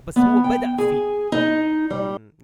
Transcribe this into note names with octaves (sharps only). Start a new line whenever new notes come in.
B3
G5
G#4
D#4
G3